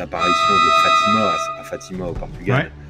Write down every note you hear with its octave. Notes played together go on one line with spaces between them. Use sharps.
E5 D#6